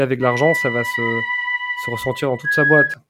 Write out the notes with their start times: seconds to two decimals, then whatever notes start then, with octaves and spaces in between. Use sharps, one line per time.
0.23 B5
2.45 G#6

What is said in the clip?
avec l'argent, ça va se, se, ressentir dans toute sa boîte.